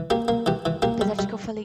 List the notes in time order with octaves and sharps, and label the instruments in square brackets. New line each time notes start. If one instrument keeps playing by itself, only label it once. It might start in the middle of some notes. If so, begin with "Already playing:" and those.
Already playing: [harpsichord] E3
A#3 G4
A#3
E3 G4
E3
A#3 G4
G3
G3